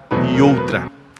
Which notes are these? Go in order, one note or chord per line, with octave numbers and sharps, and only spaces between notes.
E2 B2 F#3 A3 C4 B4
A#4
A#4
B4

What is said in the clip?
e outra.